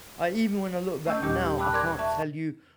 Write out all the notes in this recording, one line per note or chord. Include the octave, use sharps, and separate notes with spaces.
A3 C#4 D#5 E6 G6
D#2 A#2 G3 G4
G5 A5 B5 D6 E6 F#6
A#4 D5 C6 D6 F#6 G#6
E5 A5 C#6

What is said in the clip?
I even when i look back now i can't tell you